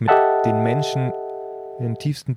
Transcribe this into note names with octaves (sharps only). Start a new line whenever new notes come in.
G4 A4 D#5 E5 F#5 A5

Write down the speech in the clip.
mit den Menschen in den tiefsten